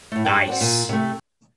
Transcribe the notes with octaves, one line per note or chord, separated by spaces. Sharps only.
A2 A3
G2 D4 G5
C4 F#4 D5
A#2
C3 A3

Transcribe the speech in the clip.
Nice.